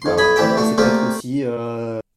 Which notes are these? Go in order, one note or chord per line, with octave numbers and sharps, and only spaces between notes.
F2 C6
B1 D#5 G#5 B5
D2 C3 E3 G4 E5 G5
A3 D4 F#4
A#2 A3 A#3 C4 F4 G4